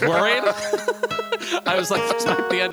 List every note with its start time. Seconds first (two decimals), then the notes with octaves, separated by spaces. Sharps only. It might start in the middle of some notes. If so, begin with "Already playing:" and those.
0.13 G#3
1.11 E5
1.68 G#4
1.97 A#3
2.26 F#4